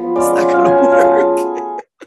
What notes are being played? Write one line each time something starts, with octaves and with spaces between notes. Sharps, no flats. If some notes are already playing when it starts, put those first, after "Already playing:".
Already playing: F3 B3
G#3 C#4 F4 D5
F#3 C#4 F4 F5
G#5
A5
F#3 A3 F4 F5
G#4